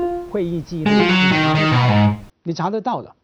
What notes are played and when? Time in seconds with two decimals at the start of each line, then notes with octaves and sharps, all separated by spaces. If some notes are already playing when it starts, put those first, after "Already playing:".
Already playing: F4
0.86 G#3 F#4
1.00 F3
1.09 F#3
1.32 D#3
1.55 D#3
1.72 B2
1.89 G#2